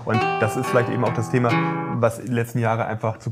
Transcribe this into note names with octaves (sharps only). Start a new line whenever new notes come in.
F#4
E2 G4
B2 G3
E2
C#3 E3 G3